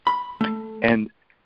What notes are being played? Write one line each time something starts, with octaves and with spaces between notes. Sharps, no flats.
B5
A3